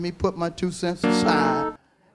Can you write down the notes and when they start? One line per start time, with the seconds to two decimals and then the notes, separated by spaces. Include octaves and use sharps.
1.03 F#3 A#3 D4
1.23 D#4 A4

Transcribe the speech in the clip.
me put my two cents aside